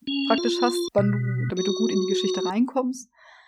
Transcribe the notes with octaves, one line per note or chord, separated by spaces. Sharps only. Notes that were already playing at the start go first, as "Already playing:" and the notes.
C#4
F4
B2
F#4